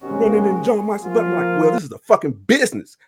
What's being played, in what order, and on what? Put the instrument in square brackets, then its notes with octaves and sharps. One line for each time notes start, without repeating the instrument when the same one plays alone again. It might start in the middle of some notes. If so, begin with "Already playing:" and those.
Already playing: [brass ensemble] C3 D#3 F#3 C#4 F#4
[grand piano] G#3
A#3
G#3
[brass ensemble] F3 A#3 F4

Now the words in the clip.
running in Jon Moxley? But I'm like, well, this is a fucking business.